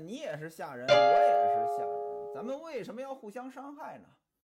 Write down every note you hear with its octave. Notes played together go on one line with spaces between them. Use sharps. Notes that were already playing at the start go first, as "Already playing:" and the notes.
G#4 B4 D5 F5